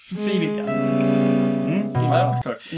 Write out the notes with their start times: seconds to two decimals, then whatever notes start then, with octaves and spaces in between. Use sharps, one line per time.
0.17 G#3
0.67 C#3 G3 B3 E5
1.95 B2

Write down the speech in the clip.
fri vilja, helt enkelt. Mm, I ja, jag vårat- förstår.